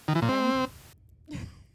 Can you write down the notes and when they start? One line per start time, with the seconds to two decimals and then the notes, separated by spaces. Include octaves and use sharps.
0.08 D#3
0.15 E3
0.22 A#2
0.29 C4